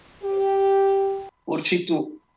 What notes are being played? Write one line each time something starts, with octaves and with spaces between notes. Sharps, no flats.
G4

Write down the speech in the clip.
určitú